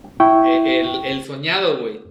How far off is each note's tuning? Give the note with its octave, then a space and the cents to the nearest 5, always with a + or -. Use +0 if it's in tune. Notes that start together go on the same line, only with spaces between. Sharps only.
E4 +0 G5 -15 C#6 +0